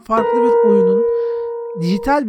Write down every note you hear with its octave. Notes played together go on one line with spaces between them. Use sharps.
A#4 B4